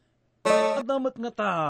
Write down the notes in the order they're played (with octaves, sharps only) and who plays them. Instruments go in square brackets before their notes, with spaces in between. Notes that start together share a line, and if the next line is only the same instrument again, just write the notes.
[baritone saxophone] A3 [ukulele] C#5 D#5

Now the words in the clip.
Adamat nga ta